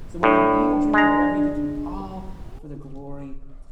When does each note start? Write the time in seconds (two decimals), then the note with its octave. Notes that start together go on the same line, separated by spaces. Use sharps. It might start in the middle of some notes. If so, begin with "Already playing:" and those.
0.23 A2 D4
0.94 G#3 A#5